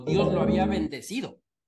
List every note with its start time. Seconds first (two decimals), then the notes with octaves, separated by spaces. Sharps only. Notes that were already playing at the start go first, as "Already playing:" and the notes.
0.07 D#2 D#3 G3 A#4
0.19 C5
0.23 C#5
0.40 D#2 D#3 G#3